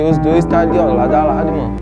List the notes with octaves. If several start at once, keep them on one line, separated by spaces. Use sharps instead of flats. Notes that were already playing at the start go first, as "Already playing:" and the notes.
D#3
E2
A2
A2
G3
D#4
G3
G2